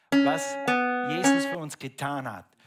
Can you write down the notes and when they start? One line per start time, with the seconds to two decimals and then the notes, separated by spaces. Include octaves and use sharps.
0.12 C#4
0.68 B3
1.24 C#4